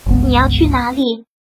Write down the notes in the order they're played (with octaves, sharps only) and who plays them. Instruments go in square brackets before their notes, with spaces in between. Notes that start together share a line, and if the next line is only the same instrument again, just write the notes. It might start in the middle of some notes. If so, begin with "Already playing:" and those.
[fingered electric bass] G1 C#2 B3